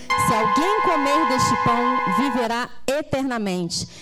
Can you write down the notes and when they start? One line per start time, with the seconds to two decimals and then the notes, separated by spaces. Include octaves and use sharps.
0.10 B4 G#5 A5 C6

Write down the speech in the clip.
Se alguém comer deste pão, viverá eternamente.